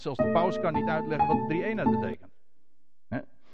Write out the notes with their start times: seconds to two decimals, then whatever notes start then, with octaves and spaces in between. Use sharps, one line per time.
0.19 B2 A3 D#5
0.74 B2 A3 A5
1.19 G#5
1.30 B2 A3 A5
1.86 B2 A3 A5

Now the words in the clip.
Zelfs de paus kan niet uitleggen wat de drie eenheid betekent.